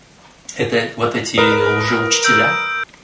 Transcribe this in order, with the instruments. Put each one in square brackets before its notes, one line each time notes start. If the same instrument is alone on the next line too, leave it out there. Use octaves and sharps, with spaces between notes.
[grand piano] A#4 B4 [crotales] D#6
[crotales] E6 G6 D7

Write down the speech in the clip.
Это вот эти лжеучителя,